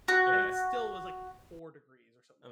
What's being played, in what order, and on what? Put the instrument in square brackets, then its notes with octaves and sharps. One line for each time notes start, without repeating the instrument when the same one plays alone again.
[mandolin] F#4